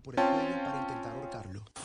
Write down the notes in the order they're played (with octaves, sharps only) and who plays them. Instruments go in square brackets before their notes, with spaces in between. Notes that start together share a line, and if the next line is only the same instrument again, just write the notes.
[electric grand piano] C4 C#4 F4 G5 A5